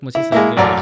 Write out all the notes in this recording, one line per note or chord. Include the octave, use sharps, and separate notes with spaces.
E4
G#3 A#3 E4
A1 F#2 D5 A#5